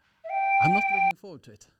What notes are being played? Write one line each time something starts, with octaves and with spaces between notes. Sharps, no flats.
E5
G5